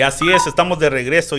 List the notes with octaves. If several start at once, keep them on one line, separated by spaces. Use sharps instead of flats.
D#6
F#6
B5
A#5